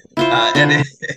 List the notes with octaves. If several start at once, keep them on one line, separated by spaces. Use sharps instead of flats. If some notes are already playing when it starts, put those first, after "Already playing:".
E4 F4 C5
D3 F4 C5